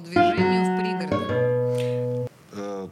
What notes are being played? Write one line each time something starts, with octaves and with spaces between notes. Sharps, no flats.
F4
F#3
C#5
B2